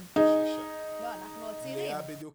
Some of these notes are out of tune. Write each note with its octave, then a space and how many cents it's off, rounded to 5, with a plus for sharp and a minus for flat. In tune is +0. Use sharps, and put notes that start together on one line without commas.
D#4 +0 G#4 +0